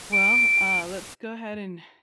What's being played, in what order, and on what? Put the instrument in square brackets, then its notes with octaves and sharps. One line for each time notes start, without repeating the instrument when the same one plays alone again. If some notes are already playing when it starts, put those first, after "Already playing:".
[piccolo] D7